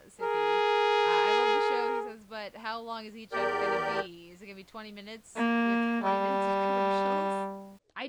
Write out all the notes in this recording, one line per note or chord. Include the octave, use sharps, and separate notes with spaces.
G#4 A#4
E2 G4 A#4 D5 G6
A#3
G3